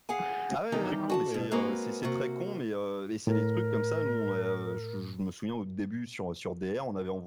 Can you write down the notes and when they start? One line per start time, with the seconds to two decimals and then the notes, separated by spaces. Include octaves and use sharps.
0.09 G#4 F5 F#5 G#5
0.72 E2 D#3 D#4 G4 A#4
1.10 F#4 G#5 A5
1.34 B2
1.51 G#3 A#3 C4 F#4 A#4 B4
2.03 C3 A#3 F#4
3.27 A2 A#4